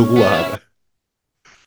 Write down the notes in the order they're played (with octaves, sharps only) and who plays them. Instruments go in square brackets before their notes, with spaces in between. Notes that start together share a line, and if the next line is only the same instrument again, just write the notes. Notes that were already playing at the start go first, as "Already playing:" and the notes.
Already playing: [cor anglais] C#4
[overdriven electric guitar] B3
E4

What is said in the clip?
Ruhe habe.